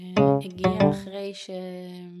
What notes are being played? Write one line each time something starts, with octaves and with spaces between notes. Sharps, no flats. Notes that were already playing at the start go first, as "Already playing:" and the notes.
C#3 G#3
F#3
D3 G3